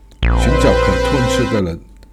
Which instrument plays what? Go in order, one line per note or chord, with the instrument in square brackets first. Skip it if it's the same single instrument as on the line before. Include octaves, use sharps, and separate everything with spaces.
[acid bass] A#1 [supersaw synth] C4 B4 C5